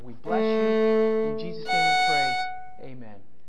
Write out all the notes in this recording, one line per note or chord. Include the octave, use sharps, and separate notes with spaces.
A3
F#5